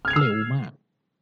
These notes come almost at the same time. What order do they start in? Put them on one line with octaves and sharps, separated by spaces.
F6 G#6 F7 C7 E6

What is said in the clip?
เร็วมาก